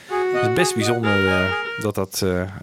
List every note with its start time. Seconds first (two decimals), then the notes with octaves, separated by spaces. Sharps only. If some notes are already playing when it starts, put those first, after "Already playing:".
0.10 F#4 G#4
0.34 D#5 F#5
0.58 G#4
0.81 D#5 F#5
1.04 G#4 A#4
1.27 D#5 G#5
1.50 G#4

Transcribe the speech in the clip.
Het is best bijzonder eh, dat dat eh,